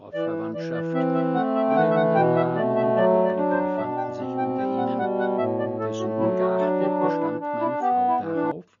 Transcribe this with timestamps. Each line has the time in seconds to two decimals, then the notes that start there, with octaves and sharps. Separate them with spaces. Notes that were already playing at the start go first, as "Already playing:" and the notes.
0.13 E3 D5
0.55 E3 D5
0.74 D5
0.94 C4 E5
1.15 E5
1.34 A3 F#5
1.56 E5
1.70 G5
1.75 E3 F#5
1.91 E5
1.96 F#5
2.15 B2 G5
2.36 E5
2.55 A3 D5
2.76 E5
2.96 F#3 D5
3.24 D5
3.37 D4
3.51 C5
3.77 B2 E5
3.97 G5
4.18 C4
4.38 G5
4.57 G3 G5
4.78 F#5
4.98 B2 F#5
5.19 F#5
5.38 A2 E5
5.59 D5
5.79 A3 A4
5.99 F#4
6.20 F#3 E4
6.40 F#4
6.59 D4 A4
6.81 G4
7.00 E3 F#4
7.21 E4
7.40 D4
7.61 E4
7.81 B3 G4
8.08 E4
8.21 E3
8.36 D4